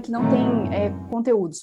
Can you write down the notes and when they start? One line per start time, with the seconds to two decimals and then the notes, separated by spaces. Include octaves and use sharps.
0.16 A2 C3 D#3 E3 F#3 A3
0.56 F#2